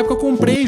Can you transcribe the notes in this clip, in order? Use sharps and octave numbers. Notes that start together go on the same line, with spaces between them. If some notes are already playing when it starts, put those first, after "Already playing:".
Already playing: A4
A2 F3